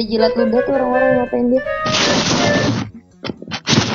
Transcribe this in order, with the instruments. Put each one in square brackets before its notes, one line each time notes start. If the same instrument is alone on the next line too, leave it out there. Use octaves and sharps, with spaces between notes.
[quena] B4 [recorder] C5
[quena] C5 [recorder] C#5
[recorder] B4 [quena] C#5
[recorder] B4 [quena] D5
[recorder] C5 [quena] D5
[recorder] D5
[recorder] C#5 [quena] D#5
[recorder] D5
[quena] D5 [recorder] F5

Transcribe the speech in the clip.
jilat ludah tuh orang-orang yang ngatain dia.